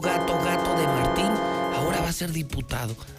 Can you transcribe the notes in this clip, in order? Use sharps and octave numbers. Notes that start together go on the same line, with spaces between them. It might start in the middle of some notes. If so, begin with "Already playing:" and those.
F#2 C#3 E3 F3 C6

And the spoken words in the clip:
gato, gato de Martín, ahora va a ser diputado